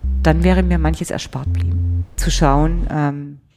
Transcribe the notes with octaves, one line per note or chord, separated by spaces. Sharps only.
C2
F2
F1